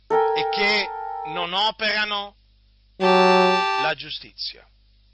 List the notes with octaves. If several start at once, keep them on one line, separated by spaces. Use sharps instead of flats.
A4 A#4 G5 G#5
F#3 G4 A5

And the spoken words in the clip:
è che non operano la giustizia.